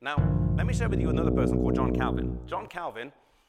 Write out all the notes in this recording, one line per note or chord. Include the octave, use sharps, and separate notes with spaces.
A#1 G2 D3 E3
B1